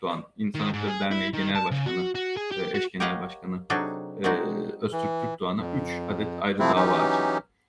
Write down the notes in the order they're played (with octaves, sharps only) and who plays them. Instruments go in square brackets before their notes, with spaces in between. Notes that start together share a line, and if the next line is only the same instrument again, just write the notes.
[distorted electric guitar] D#3
G#2
G#4
E4
D#3
A5
C#3
F#4
F#4
G#4
G4
F#4
[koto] G4 A#4 C#5 D#5 F5 F#5
C3 F#3 D4 D#4 G#4 A4
F#3 G#3 C4 D4 D#4 F#4
[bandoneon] E3
F2
C3 F3 A3 C4 E4
E3 F#3 C#4 D#4 G4